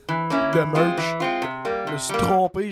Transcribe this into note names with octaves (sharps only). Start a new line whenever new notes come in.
E3
A#3 C#4 E4
E3
G#3 C4 F4
E3
G#3 C4 F4
C3
G3 A#3
C3
G3 A#3